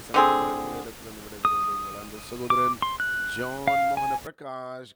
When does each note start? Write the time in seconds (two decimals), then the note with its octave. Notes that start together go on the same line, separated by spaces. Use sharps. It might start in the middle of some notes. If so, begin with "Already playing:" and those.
0.14 D3 C4 G#4
1.45 D#6
2.50 D6
2.82 C6
3.00 F#6
3.67 F5
3.97 G#5